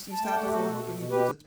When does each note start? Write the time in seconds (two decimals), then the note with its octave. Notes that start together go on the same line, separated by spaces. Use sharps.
0.13 A5
0.20 A3 G5
0.35 A3 D5 F#5
0.45 G4
0.49 B2 F#4 A4
0.65 B2
0.80 B2
0.95 B2
1.09 B2 G4 B4